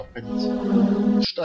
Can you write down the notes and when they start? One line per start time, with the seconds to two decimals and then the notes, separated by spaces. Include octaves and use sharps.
0.21 G#3 B3
0.54 G3 A#3
0.87 G#3 B3